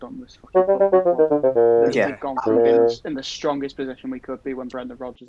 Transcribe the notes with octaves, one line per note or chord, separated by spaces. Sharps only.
F#3
G3
G3
F#3
F3
D#3
D3
C3
A#2
A2
A#2